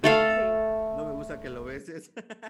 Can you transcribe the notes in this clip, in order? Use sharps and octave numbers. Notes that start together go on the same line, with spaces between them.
A3 A4 F5